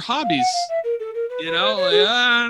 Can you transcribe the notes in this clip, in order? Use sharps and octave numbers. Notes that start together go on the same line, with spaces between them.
F5
F#5
F5
E5
A#4
A4
A#4
B4
B4
C5
C#5
G#4